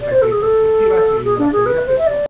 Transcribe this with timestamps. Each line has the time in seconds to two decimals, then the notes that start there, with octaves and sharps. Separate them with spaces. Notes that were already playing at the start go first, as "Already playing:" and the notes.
0.01 D5
0.12 C5
0.22 A4
0.32 G#4
0.43 A4
1.25 G#4
1.39 D4
1.52 G#4
1.66 B4
1.86 C5
1.98 E5
2.07 D5